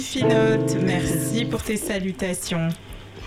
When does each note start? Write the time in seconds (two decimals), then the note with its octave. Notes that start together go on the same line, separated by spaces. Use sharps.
0.21 C3 D#3 A#3 E4 A4